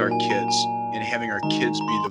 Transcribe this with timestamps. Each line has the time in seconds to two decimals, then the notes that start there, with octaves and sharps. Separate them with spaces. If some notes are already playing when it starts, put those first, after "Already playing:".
Already playing: A#2 F#3 A#3 D#4
0.11 G#5
0.30 A#5
0.48 G#5
1.43 D#3 G#3 D#4 F#4 A#5
1.81 A#5
1.88 C6